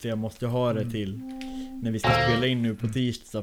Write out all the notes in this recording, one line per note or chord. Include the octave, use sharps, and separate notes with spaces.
C4
D2 A#2 A#3 A4 C5 F5 G#5